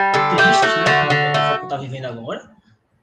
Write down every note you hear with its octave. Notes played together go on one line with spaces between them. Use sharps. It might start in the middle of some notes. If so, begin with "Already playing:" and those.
Already playing: G3
D3 A4
A3 G4
A3 F#4
D3 F#4
D3
A3